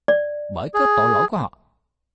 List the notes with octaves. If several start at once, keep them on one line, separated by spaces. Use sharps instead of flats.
D5
G#4